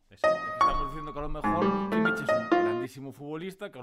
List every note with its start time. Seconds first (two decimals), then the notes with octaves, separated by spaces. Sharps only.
0.24 D#5
0.61 C#6
1.44 G#2
1.62 G3
1.92 A3
2.05 F6
2.29 D#5
2.52 F4